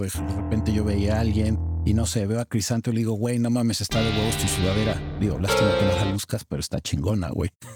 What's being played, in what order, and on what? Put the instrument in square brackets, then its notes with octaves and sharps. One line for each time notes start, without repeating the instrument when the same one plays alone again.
[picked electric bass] E2 D4
[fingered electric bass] E1 D2 D3 [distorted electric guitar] G4 F5
[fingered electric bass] C2 [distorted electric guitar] F3 [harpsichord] C#4 A4 A#4 [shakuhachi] C5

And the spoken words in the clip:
de repente yo veía a alguien y no sé, veo a Crisanto y le digo, güey, no mames, está de huevos tu sudadera. Digo, lástima que no la luzcas, pero está chingona, güey.